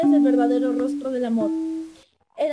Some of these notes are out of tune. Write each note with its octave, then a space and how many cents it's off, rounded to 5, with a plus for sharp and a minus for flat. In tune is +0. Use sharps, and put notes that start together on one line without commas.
D4 -40
E4 -40